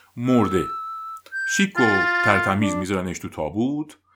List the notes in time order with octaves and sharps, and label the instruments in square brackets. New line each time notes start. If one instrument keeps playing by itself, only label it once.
[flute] E6
G6
[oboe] F4 [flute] A6
[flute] D4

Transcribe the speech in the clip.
مرده. شیک و ترتمیز میذارنش تو تابوت